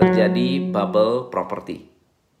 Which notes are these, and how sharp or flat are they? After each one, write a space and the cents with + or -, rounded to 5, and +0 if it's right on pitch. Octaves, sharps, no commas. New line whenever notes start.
F#3 -25